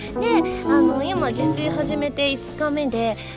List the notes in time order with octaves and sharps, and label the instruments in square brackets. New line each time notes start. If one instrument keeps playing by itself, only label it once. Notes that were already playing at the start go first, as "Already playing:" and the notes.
Already playing: [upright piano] G#3
B3
[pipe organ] E4
[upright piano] F#4
[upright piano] A3 [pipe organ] E4
[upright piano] C#4
B2
[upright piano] C#3 [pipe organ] D#4
[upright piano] E3
G#3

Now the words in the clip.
であの今自炊始めて5日目で